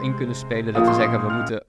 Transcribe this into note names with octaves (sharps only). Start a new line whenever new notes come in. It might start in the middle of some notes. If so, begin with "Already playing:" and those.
Already playing: C3 G#3 C4 C6
A#2 F3 A#3 D#6
C6
D#6
F6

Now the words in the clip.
in kunnen spelen. Dat we zeggen, we moeten